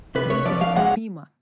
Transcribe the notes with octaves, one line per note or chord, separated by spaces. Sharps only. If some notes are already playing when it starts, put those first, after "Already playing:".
C3 B4
C#5
F3 D5
F5
G#3 F#5